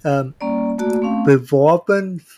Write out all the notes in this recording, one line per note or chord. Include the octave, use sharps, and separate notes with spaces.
G3 A#3 C#4 D5
A3 A#3 F#4 D5
A3 C4 C#4 F5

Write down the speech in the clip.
ähm, beworben